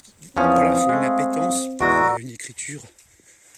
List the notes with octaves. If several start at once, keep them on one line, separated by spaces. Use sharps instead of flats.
E2 F3 C4 C#4 F5 D#6
G#3 A3
E2 G#3 F#4 D5 A#5 E6